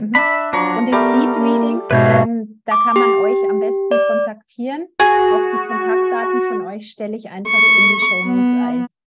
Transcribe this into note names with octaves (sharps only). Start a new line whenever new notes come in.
D4 E5 B5
F3 F#3 D4 A#5 C#6
G3 A3 B3 A#4 D6
A#3
G#2 B2 B4 C#5 E5 G6
D6
G4
D5
F#4 G#4
C#6
B3